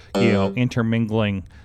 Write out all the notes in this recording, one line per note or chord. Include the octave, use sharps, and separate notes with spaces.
G2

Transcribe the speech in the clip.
You know, intermingling